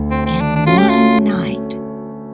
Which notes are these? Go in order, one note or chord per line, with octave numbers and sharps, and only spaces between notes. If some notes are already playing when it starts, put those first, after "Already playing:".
C4
C4
D4
D4
F4
G4
F4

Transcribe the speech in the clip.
in one night,